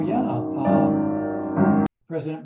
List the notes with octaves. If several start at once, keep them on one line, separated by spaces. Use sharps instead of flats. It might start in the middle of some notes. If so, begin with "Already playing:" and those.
Already playing: G#1 F#2 D#3
G#1 F#2 D#3 D5
G#1 F#2 D#3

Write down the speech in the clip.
yeah, uh, President